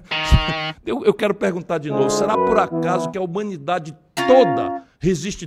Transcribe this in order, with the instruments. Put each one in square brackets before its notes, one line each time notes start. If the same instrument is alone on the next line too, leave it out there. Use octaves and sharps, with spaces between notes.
[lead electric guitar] D#3
[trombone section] D3 G#3 E4 F4 G#4 C5
F#2 B4
E3 B3 E4
[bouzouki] C#4 F4 F5 A#5